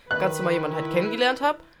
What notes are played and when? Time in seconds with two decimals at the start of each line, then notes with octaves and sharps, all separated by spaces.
0.11 D#3 B4 F#6
0.67 E4 B4